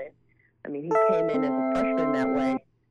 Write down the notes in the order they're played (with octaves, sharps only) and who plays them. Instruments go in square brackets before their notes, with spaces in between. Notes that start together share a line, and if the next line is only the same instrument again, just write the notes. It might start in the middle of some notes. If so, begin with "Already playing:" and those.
[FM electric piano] A4 E5
[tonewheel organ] C4